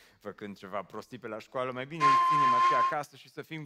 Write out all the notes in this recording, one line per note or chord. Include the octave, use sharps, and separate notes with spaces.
C6